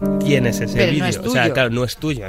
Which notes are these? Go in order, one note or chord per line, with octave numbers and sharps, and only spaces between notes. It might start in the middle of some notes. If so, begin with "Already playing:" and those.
Already playing: D3 G3 D#4
A#3
F#3